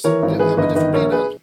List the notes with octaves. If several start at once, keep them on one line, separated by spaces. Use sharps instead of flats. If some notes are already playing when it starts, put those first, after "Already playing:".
E3 A#4 C#5
G#1
E3 G#4 B4
G1 B4 D#5
D#3 B4 D#5
A#1 A#4 C#5
G#4 B4